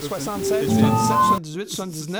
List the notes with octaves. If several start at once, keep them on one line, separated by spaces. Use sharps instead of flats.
D4 G4
A2 G5
A#2 A5 D#6
D5 C6 F#6
C2